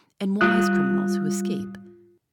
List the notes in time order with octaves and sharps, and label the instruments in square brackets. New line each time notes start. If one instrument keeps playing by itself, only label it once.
[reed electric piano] G3 F4 D#6 F#6